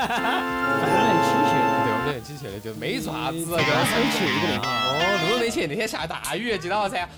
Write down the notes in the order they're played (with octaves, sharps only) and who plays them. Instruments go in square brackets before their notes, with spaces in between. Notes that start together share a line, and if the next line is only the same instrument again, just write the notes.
[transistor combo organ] C4 F4 A4
[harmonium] A2 C#3 C#4 [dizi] F6
[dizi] A5
[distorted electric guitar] C3
D2
G#2
E5
F4